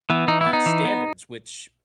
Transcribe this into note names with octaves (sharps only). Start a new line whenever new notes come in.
E3 B3
E3 D#4
E4
B3
D#4
E3
B3